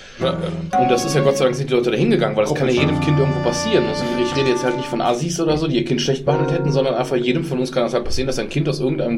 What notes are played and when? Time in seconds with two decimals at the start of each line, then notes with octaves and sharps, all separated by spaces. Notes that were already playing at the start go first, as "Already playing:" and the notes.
0.21 E2 E3 F#3
0.73 G#3 C4 C#4 C#5 F#5
2.77 F2 D4 D5
6.26 C#3 C4 F#4 A#4 C5